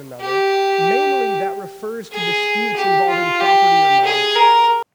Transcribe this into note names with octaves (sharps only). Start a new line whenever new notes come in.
G4
G#4
G4
F4
G4
G#4
A#4